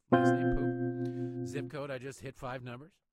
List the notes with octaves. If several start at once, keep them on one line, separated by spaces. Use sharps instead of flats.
B2 C4 F4 G6